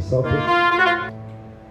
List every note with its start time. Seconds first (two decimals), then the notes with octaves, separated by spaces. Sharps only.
0.23 D#3 A#3 F4
0.47 F4
0.71 F4
0.78 F#4
0.85 F4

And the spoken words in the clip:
Selfish.